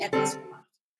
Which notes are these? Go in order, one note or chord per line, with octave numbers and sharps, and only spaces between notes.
D3 G3 C4 A4